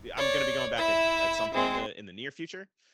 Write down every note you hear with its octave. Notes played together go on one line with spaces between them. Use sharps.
C#5 D5
E4 E5
G#3 C4